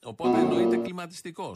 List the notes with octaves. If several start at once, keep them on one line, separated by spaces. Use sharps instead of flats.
B2
A2
F#2
A#2